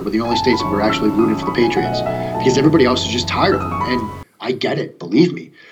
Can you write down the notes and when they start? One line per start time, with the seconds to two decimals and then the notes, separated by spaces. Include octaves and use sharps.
0.25 G#5
0.31 F#1 A5
0.53 B5
0.60 F#2 D#3 F#3 C#4 C#6
0.89 F#1 E6
1.19 F#2 D#3 F#3 C#4 D#6
1.42 C#6
1.47 B1 B5
1.62 G#5
1.77 B2 F#3 A3 F#5
1.85 E5
1.92 D#5
2.05 B1 E5
2.34 B2 F#3 A3 A5
2.65 F#1
2.93 F#2 E3
3.22 F#1
3.52 F#2 E3 E6
3.60 D#6
3.71 C#6
3.80 F#1 B5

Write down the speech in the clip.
were the only states that were actually rooting for the Patriots because everybody else is just tired of them. And I get it, believe me.